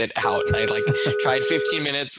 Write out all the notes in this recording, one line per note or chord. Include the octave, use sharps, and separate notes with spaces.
G#4 B4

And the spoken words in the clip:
it out. I like tried 15 minutes,